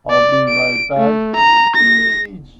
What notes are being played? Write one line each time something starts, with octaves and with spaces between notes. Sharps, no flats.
D5
D7
A3
A#5
A#6